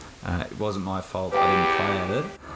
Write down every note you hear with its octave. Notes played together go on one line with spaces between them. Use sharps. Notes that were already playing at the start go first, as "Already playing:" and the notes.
E2 G4 B4 F5 G5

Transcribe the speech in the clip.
Uh, it wasn't my fault. I didn't play at it.